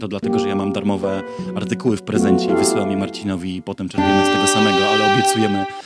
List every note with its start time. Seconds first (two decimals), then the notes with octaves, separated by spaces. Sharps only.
0.23 A#3 G4
1.03 B4
1.39 F#3
2.15 F#3 A3 B3 F4 F#4
2.48 E4 G4 A4 F5
3.98 D4 G4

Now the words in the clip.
to dlatego, że ja mam darmowe artykuły w prezencie i wysyłam je Marcinowi i potem czerpiemy z tego samego, ale obiecujemy